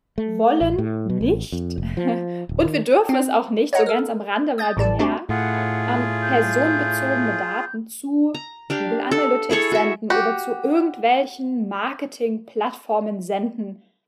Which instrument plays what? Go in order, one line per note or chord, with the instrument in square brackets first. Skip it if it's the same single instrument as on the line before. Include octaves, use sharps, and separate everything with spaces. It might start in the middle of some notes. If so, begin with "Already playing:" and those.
[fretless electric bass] A3
A1
A2
B2
A1
F2
F1
F3
D1
D#3
[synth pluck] C4
C#5 D#5 F#5 A#5
A4 A#4
D#6 G6 A6
A1 A2 D5 A5
A3 C4 D4 F#4 G4
[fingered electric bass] A2 [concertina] F4 G#4 [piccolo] F#5
[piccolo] G6
[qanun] A#5
D4 G4 F5
A4
E4 G#4 A4 C#5
F#4 E5
[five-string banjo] F#4 G4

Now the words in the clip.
wollen nicht und wir dürfen es auch nicht, so ganz am Rande mal bemerkt, ähm, personenbezogene Daten zu Google Analytics senden oder zu irgendwelchen Marketing-Plattformen senden.